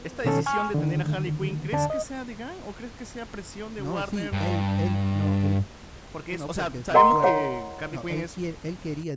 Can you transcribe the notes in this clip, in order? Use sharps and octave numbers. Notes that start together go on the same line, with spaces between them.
B2 D#3 C#4 A4
G#5 C#6 F6
D3 D#3
E2 D3 D5 A5
D#5
G2
A#4 D#5 F#5 G5 A#5 C6
E4 C#5 F#5